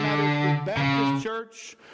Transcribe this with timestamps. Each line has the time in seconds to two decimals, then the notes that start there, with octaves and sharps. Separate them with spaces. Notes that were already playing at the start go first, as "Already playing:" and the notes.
Already playing: D3
0.77 C#3